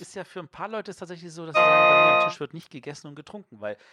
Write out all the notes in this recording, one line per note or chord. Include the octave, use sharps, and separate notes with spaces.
A#2 F3 D#5